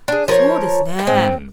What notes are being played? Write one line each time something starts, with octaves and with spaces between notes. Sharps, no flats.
D4 G#4
F3 A#4 B4 C#5
C4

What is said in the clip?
そうですね、うん。